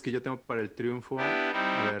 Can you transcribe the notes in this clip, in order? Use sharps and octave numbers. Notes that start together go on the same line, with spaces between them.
B3 D4 E4 G4
G3 C4 D#4 E4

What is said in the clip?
que yo tengo para el triunfo, a ver,